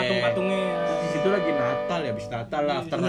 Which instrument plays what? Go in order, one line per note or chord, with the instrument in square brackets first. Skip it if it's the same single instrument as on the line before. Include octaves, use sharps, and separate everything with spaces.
[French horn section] D3 B3 D5